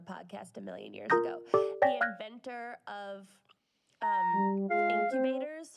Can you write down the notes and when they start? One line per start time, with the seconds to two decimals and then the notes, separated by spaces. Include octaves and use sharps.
1.10 F4 A#4 A#5 D#6 G6 A#6
1.54 G4 A4 D5 D6
1.82 C#5 D5 G5 G#5 A#6 B6
2.01 F5 F6 F#6 G#6 A#6
4.02 A#5
4.33 G3
4.70 G#3 F4 G#4 F5
5.12 C4 C5